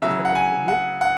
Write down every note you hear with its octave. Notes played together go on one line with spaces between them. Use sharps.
C#3 F#3 E4 E5
F#5
G#5
F#5
F#5